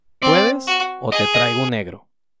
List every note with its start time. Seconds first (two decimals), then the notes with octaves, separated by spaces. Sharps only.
0.22 C4 D5
0.67 F#4
1.12 G#4 D#5
1.35 D#5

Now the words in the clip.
¿Puedes o te traigo un negro?